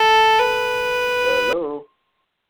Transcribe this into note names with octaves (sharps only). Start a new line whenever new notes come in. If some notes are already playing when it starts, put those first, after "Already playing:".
Already playing: A4
B4